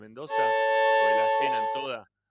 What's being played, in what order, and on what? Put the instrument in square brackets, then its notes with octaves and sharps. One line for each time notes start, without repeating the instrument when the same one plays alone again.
[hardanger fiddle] A4 C#5